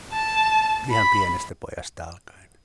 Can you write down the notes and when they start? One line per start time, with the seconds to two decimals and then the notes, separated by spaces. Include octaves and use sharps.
0.12 A5
0.91 B5